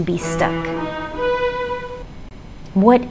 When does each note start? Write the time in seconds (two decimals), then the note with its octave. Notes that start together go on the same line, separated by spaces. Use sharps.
0.22 E3
0.78 D#4
1.16 B4